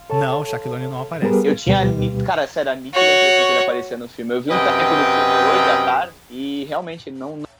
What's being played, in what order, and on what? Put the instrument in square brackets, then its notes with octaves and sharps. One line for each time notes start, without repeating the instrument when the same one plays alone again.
[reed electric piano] A4 C#5 A5
G3 B3 G4 G#4 A#4 B4
D2 B2 G3 G4 B4
[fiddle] F#4 C#5
[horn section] F#2 C3 B4 D#5 G5